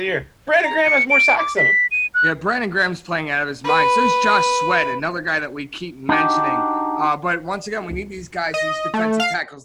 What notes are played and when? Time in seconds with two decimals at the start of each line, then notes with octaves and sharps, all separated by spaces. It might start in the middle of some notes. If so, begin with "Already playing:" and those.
0.64 A#5
0.84 C#7
1.10 D7
1.38 D6
1.57 B6
1.91 D#7
2.14 F#6
3.64 B4
6.09 D4 D#4 F#4 G4
8.54 D#5
8.94 A3
9.20 F5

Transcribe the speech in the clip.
the Year. Brandon Graham has more sacks than him. Yeah, Brandon Graham's playing out of his mind. So is Josh Sweat, another guy that we keep mentioning. Uh, but once again, we need these guys, these defensive tackles,